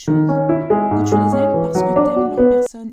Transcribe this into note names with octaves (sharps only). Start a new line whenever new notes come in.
D#3
C#4
E4
G#3
G#2
G#3
C#4
E3
F#3
D4
F#4
B3